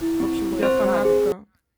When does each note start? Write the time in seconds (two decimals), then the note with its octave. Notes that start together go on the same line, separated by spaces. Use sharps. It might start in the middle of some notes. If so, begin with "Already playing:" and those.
Already playing: E4
0.20 C4
0.63 C4 C5
1.05 G#4